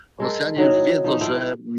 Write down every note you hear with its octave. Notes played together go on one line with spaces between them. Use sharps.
G#3 A4 A#4
D#3 F#3 D#4 E4
F3 D#4 C5
E4 A4 C5 G5